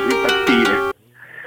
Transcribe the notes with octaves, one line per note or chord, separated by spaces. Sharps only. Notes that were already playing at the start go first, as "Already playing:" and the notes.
Already playing: C#4 G4
A#4
F#4
C#4 G4
C#4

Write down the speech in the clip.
ripartire